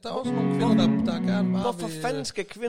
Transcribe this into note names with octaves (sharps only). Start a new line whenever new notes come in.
C#3 F#3 B3
A3
B2 F#3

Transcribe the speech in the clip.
Der er også nogle kvinder, der, der gerne bare Hvorfor vil, øh, fanden skal kvinder...